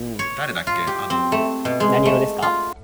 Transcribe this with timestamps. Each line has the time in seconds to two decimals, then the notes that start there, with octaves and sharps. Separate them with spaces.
0.19 C#5
0.67 F4
0.87 G4
1.10 C4
1.32 A3
1.65 B2
1.80 G#3
2.05 A3
2.42 F4